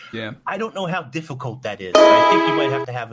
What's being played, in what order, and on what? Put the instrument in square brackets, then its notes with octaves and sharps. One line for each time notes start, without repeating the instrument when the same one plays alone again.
[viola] E4 G#4 [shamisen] D#5